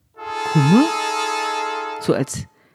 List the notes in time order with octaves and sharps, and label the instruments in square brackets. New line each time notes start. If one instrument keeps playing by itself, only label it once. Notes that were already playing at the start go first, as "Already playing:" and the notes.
[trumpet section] D#4 F4 G#4 A4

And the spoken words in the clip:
Kummer? So als,